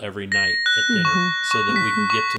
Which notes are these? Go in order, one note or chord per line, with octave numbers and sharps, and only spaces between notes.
A#6
F#6
C#6
C#6
B6
C#6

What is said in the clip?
every night at mm-hmm. dinner so that we can mm-hmm. get to